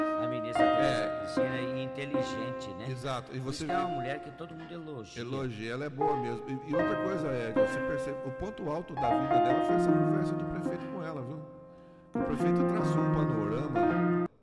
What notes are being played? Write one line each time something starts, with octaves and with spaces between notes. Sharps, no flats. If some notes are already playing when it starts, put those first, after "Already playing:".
Already playing: D#4 D#5
F5
D#4 D#5
C4 C5
C4 C5
F4 F5
G#4 G#5
C5
D#4 D#5
C4 C5
G#5
F5
D#4 D#5
F4 F5
D#4 D#5
F3 F4
D#3 D#4
C4
A#3
C4
F3 F4
C4
D#3 D#4
D#3 D#4
F4
D#4
F3 F4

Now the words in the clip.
a, ministra Tereza é, Cristina e inteligente, né? Exato. E você vê... é uma mulher que todo mundo elogia. Elogia, ela é boa mesmo. E, e outra coisa, Ed, você percebe, o ponto alto da vinda dela foi essa conversa do prefeito com ela, viu? Que o prefeito traçou um panorama